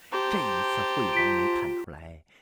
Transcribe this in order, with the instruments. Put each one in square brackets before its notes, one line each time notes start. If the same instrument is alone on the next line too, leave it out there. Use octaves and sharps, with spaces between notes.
[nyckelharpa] G4 [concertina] C5 A5 A#5
[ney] F4 [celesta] B6 D7